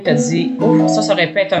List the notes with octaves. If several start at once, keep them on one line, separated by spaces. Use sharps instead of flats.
A#3 B3 B4
C4
E3 A3 D#4 B4 A5
C#5 D#5 E5 F#5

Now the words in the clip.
que tu as dit ouf ça ça aurait pu être un